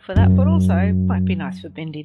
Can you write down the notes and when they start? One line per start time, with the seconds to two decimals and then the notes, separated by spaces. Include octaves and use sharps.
0.16 F#2